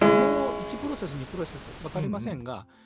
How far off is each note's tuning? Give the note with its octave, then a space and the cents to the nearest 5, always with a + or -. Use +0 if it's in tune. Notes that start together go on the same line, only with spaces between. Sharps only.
G#3 +0 C#4 +0 E4 +40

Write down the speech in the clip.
もう1プロセス2プロセス分かりませんが、